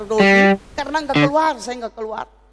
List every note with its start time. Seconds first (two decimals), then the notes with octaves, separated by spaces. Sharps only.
0.20 G3
1.16 D3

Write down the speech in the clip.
roti karena nggak keluar, saya nggak keluar.